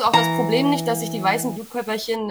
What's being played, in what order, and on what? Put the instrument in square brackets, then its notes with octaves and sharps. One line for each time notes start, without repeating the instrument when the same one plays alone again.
[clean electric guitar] E3 [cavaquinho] A#5